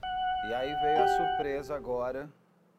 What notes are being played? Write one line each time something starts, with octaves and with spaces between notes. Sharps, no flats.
F#5
G4 G5